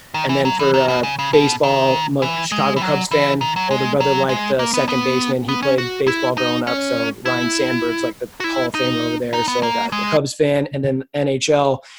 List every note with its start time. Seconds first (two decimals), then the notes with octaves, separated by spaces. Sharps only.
0.14 D#3
0.29 E3
0.45 F#3
0.59 E3
0.74 D#3
0.88 B2
1.03 C#3
1.19 C#3
1.33 B2
1.63 D#3
2.22 E3
2.52 G#3
2.76 E3
2.81 F#3
3.11 E3
3.41 D#3
3.56 F#3
3.71 G#3
4.00 F#3
4.29 G#3
4.59 A#3
4.74 B3
4.89 B3
5.49 B3
5.62 C#4
5.78 F#4
6.07 E4
6.38 D#4
6.67 C#4
7.26 E4
8.40 F#4
8.44 E4
8.75 D#4
9.33 D#4
9.48 B3
9.63 A#3
9.92 G#3